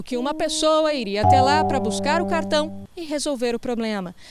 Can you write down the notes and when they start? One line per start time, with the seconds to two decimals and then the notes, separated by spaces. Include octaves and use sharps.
0.12 D#4
1.23 G2 G3 E5 F#5 G#5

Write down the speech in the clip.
que uma pessoa iria até lá para buscar o cartão e resolver o problema.